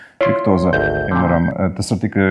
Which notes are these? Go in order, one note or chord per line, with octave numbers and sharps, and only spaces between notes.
E4 F4 C#5 D5 C6
G#1 D2 G6
A#2 D3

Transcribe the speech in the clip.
iktoza, piemēram, tas ir tikai